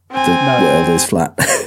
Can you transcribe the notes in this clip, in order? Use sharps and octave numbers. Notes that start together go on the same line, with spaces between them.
C4 G#5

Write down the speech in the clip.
the No. world is flat.